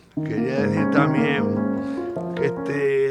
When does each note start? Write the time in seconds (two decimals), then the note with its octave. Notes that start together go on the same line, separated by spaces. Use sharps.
0.17 D#3
0.37 A#3
0.58 G#2
0.77 C#4
0.97 D#3
1.17 A#3
1.37 G#2
1.57 C#4
1.77 C#4
1.97 F4
2.16 F3
2.37 A#4
2.57 C#4